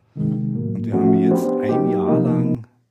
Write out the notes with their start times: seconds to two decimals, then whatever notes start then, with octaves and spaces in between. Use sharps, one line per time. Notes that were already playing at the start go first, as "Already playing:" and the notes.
0.16 C3 D#3 G#3
0.54 A2 F#3 A#3
0.93 F3 A3 C#4 F#4
1.31 B3 D4 G4 C5
1.69 F#3 A#3 D#4 G4
2.08 C3 F3 A#3 D#4